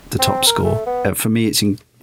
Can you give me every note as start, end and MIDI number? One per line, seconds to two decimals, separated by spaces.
0.19 0.45 60
0.47 0.59 70
0.64 0.86 57
0.86 1.05 59